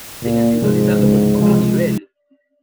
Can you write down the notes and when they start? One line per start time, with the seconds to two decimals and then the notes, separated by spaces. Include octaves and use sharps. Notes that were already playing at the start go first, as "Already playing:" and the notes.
0.22 C#2 A#2
0.62 G#2 C3 F3 G#3
1.01 C#2
1.40 C3 F3 G#3